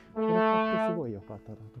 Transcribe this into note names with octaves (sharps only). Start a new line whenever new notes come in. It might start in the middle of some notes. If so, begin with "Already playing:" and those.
A3